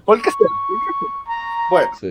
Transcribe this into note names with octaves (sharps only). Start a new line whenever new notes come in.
C#6
A#5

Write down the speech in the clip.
¿Por qué será? ¿Por qué será? Bueno, Sí.